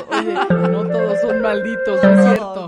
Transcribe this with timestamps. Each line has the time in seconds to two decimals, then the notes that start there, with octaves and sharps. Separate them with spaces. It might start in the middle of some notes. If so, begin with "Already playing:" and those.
0.10 E4
0.24 F4
0.37 G4
0.50 F3 A4
0.89 D5
0.98 C5
1.08 D5
1.27 C5
1.40 A#4
1.53 C5
2.03 G3